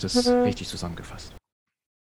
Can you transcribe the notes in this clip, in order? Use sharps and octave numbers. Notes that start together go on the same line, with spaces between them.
B3
B3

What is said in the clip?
das richtig zusammengefasst?